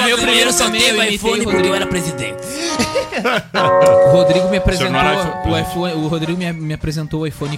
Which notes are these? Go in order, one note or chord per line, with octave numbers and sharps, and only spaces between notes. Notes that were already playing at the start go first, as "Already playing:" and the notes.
F4
G#2 F#3 C#4 C7 C#7
D#4
F#3 C4 A#4 A#5
F#5 A5 C#6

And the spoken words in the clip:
meu que primeiro bonito. também eu imitei o Rodrigo. presidente. O Rodrigo me era apresentou iPhone, o iPhone, o Rodrigo me, me apresentou o iPhone